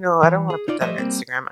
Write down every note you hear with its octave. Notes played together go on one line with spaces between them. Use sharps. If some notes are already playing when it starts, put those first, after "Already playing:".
E3
G#4
D#4 F4 D5
F3 G3 A3 C5 D#5 E5
G3 A#3 C4